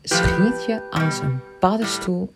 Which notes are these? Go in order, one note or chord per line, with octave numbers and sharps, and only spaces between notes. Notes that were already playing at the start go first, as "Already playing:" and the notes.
A2 F3 G4 B4
B2 G3
A2 G3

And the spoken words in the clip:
schiet je als een paddenstoel